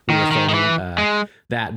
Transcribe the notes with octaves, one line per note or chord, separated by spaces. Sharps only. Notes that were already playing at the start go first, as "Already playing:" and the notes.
D#3
D#3
D#3
E3
G#3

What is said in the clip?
we were filming uh, that.